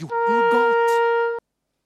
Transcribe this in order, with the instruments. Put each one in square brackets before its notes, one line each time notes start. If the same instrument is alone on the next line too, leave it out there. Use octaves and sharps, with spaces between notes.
[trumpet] A#4